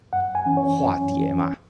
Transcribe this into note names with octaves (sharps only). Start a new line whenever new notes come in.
F#2 F#5
G#5
E3 C#4
C#5
F#2
E3 C#4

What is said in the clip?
化蝶嘛。